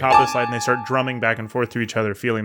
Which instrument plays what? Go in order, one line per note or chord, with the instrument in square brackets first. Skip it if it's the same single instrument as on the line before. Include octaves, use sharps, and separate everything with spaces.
[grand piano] G#5 A5 D6